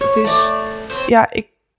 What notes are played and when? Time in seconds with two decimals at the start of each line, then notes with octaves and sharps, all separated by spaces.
0.01 C#5
0.24 A3 D5
0.90 C4 C5 C#5